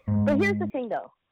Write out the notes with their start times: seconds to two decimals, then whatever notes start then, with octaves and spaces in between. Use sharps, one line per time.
0.08 G#2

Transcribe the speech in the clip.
but here's the thing, though.